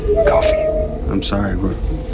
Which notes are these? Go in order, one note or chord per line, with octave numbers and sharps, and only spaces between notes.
G#4
E5
D5
E5
D#5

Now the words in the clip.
Coffee. I'm sorry, we're,